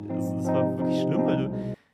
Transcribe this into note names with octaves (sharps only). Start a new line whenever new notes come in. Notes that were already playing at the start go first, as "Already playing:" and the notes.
Already playing: G#2
F3 C4 D#4
G#2
F3 C4 D#4
C3
F3 C4 D#4
C3
F3 C4 D#4
C2
B2 G#3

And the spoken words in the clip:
Also das war wirklich schlimm, weil du